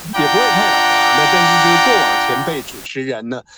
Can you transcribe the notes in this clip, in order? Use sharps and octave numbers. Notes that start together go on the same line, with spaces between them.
D4 F4 F#5 G5 A#5 D6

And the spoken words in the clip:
也不会太老了，那但是就是过往前辈主持人呢